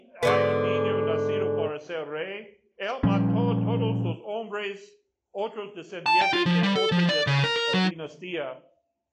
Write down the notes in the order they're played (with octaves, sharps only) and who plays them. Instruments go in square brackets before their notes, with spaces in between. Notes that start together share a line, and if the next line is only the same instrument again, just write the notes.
[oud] G#2 D3 B3
[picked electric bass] A#2 F3 G3 C#4
[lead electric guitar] A5
G5
F4
F3
G3
A4
F3
D5
C#3
A#4
A#4
F#3